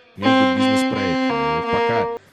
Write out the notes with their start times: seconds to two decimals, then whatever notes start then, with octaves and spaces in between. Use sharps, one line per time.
0.23 C4
0.58 C4
0.94 C4
1.30 A#3
1.65 A#3